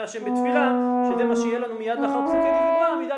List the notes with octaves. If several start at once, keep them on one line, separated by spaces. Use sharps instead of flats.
B3
A#3
C#4
E4